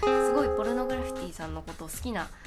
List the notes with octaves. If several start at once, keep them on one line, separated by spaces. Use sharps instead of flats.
C4 G#4